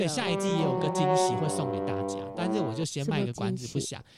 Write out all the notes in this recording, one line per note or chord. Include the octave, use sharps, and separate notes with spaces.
G3
F#3
F#3
G2
A2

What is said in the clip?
对，下一季也有个惊喜会送给大家，但是我就先卖个关子不想。